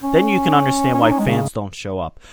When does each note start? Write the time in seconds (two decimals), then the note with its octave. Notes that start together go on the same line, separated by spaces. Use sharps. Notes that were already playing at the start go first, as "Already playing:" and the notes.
0.03 C#4
0.94 C#4
1.02 D#4
1.11 C#4
1.19 G#3
1.27 C#3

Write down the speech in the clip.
Then you can understand why fans don't show up.